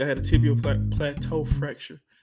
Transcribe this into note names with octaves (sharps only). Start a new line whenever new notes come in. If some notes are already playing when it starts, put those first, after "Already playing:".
F#1
A#2
G#1
D3
E1
C#3